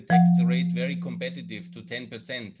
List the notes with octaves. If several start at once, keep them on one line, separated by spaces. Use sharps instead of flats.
F3 F#5